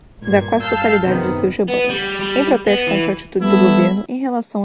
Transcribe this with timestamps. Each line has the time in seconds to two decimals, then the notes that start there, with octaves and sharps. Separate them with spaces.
0.22 G2 A#2 G#6
0.60 G2 F5 A5 E6 G6
1.04 F#2 C3 D#3 B3
1.68 B3
1.89 G3
2.20 G3
2.67 B3
2.87 E3
3.40 G3 A3 B3 E4